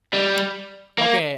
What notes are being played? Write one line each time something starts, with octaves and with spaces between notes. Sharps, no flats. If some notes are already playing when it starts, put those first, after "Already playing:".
G3
A#3